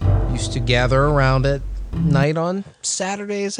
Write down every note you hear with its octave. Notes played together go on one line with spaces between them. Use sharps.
F#1 A#2
C#3 E3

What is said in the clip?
used to gather around at night on Saturdays.